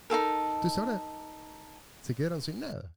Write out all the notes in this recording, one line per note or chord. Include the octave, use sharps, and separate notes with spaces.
D#4 F4 A4 A#4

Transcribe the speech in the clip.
Entonces ahora se quedaron sin nada